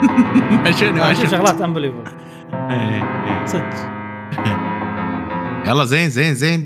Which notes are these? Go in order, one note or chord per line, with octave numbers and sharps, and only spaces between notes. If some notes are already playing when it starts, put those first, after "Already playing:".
Already playing: F2
G#2
B2
D3
C3
D3
E3
F3
E3
C3
B2
G#2
F2
G#2
G#2
F2
F2
G#2
F2
E2
F2
B2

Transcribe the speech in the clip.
شواني راح ما شفت؟ شغلات unbelievable إيه، إيه. صدق. يلا زين زين زين.